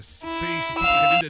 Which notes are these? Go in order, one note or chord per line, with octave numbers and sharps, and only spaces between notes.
E4
F5 E6